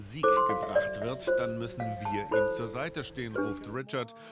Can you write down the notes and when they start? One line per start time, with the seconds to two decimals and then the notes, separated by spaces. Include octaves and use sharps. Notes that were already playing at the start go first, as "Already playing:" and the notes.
0.23 E4 A4 C5 D6
0.37 C6
0.50 F5
0.63 E5
0.75 D5
1.02 E5
1.27 F4 C5
1.80 F5
2.05 A5
2.31 E4 A4 C5 B5
3.36 D4 G4 B4